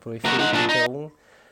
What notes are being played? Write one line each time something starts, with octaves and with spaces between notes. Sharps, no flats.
A#3 F#4
D#4 F#5
A#2 D4
D#4